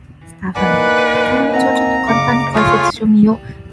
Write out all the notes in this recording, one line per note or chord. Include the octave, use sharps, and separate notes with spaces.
A#3 D#4 B4 D5 F#5 G#5
C4 F#5 A#5
F#1 F5 D6 C#7
A3 F4 G#4 C#5